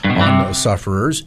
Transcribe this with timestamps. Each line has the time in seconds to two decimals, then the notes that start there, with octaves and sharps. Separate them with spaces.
0.04 G2
0.10 B2
0.15 F2
0.21 E3
0.26 C3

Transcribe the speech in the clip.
on uh, sufferers.